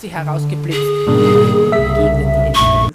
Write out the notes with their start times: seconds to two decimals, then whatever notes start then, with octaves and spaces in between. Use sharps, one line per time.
0.13 D3
0.72 G#4
1.07 G#2 B2 D#3 G3 A#3 D4
1.72 C2 C#3 E5 B6
2.55 F1 A#1 F#2 C#6